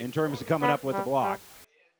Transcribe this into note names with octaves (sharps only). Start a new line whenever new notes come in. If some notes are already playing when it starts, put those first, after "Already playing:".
B3
G3
G3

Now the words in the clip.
in terms of coming up with the block.